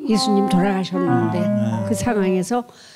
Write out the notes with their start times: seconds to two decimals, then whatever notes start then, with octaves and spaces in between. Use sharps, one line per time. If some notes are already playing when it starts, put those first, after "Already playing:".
0.11 C4
0.94 C#4
1.07 B3
1.21 A3
1.35 G#3
1.72 F#3
1.76 G3
2.07 G#3
2.17 G3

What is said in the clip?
예수님 돌아가셨는데 그 상황에서